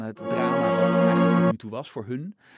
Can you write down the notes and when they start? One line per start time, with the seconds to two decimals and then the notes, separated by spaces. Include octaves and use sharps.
0.21 F3 A#3 C#4 C#5
0.97 C#5